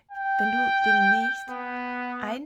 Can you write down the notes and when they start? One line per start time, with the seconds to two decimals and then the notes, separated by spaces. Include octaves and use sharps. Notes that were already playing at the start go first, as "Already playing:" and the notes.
0.11 G5
1.50 B3